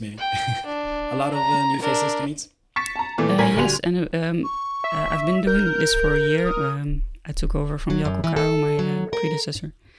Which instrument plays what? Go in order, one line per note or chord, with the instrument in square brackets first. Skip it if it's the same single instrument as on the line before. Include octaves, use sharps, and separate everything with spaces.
[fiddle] G5
D4
A#5
D4 A#4
[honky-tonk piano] C#6 A6 B6 C#7 E7
A5 A#5
A#2 E3 A3
A#1 A2 A#4 G#5 G#6 B6
D2 G3 F#4 G#5 C6 F7
[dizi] C#6
[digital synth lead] E5
[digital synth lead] A#4 [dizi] G6
[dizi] D#6
[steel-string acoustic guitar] F#3
F#2
E3
A4
F#3
A#4